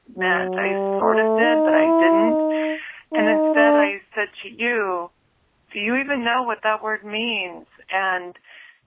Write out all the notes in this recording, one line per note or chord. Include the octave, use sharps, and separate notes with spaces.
F#3
G3
A3
D#4
E4
D#4
D#4
D4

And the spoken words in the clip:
meant. I sort of did, but I didn't. And instead, I said to you, "Do you even know what that word means?" And